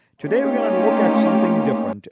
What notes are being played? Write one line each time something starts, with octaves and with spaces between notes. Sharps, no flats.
A3 A#3 C#4 D#4 F4 G4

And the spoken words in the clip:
Today we're going to look at something different.